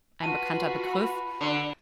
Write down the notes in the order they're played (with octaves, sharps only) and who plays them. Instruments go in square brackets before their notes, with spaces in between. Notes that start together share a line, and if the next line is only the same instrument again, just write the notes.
[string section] F4 F#4 B4 [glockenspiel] A5 D#7
[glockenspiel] B5
[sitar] D3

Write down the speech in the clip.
ein bekannter Begriff.